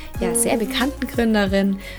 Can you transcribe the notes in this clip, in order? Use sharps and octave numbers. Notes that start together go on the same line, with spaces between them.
A#3
C4